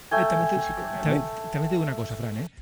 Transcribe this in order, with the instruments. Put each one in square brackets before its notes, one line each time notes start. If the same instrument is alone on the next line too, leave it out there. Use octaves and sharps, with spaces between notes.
[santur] A3 G5 G#5